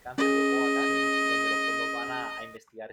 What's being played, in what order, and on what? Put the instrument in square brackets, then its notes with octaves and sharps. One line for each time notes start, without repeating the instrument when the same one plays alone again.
[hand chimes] C#4 G#4 [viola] D#5